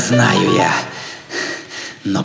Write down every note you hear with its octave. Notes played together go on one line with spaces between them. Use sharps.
D5
F#4
B5
F#4
A5